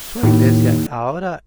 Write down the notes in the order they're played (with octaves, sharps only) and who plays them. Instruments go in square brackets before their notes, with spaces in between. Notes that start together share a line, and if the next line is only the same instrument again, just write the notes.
[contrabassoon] D#2 [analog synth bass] A2